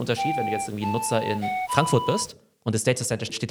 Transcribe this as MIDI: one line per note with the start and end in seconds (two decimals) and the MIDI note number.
0.17 0.64 79
0.82 1.37 81
1.41 1.65 78
1.68 2.20 83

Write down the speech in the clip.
Unterschied, wenn du jetzt irgendwie ein Nutzer in Frankfurt bist und das Data Center steht